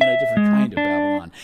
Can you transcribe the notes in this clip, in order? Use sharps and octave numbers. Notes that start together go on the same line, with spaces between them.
E5
G#3
D4